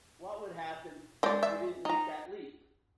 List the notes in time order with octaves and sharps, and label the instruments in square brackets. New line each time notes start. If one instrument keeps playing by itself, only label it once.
[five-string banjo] G#3 D5 [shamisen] D#5 G5
[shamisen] E5
[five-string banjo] D#4 A#5